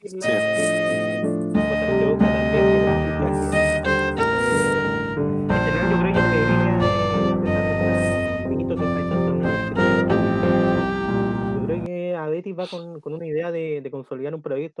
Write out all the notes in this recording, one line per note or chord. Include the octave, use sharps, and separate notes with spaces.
A2 D#5
F3 A3 D4
A2
F3 A3 D4
D2 D#5
C3 G3
D2 D#5
C3 G3
D#2
D3 G3
D#2 D#5
D3 G3 C5
A1 A#4
G2 D3
A1
G2 D3
A#1 C5
A#2 F3
A#1 C5
A#2 F3
G1 D5
G2 F3 C4
G1 D#5
G2 F3 C4
F2
C3 F3 C4
F2 D5
C3 F3 C4
A1 C5
G2 F3 C4 A#4
A1 G4
G2 F3 C4
C2
A#2 G3
C2